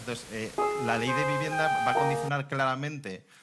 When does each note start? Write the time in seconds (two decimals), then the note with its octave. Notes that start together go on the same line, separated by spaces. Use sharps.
0.58 G#4 E6
1.08 C5
1.52 G5
1.95 A#3 A#5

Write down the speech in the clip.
Entonces, la ley de vivienda va a condicionar claramente